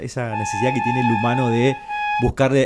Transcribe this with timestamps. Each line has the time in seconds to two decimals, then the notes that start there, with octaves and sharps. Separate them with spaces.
0.30 G#5 A5
1.87 G#5